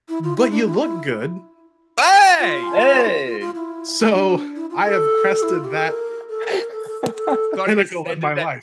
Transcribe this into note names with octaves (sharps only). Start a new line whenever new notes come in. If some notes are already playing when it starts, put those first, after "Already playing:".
E4
F4
E4
D4
E4
F4
E4
F4
F4
F4
E4
D4
E4
F4
A4
E4
F4
G4
A4
A#4
A4
A#4
A#4
A4
A4
A#4
A4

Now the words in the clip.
But you look good. Hey, Hey, So I have crested that pinnacle in my life.